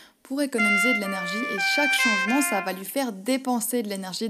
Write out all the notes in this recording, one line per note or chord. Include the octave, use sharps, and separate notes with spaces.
F5
D5
G5
C5
F4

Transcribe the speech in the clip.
pour économiser de l'énergie et chaque changement, ça va lui faire dépenser de l'énergie.